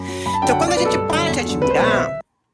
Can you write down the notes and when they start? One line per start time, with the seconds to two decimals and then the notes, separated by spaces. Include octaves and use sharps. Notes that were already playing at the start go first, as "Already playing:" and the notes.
Already playing: F#2 B5
0.08 F#3
0.26 F#2 B5
0.34 A5
0.42 D3 F#3 G5
0.51 F#5
0.60 C2
0.68 D5
0.76 F#3 B4
0.80 B2
0.85 A4
0.94 G2
1.11 D3 F#3
1.28 E2
1.44 D3 F#3
1.62 C2 B4
1.70 C5
1.79 B2 F#3 B4
1.88 E5